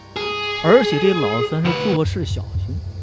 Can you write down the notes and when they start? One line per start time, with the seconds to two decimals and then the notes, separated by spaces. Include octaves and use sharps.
0.17 G#4
1.65 D2 B4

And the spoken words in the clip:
而且这老三是做事小心，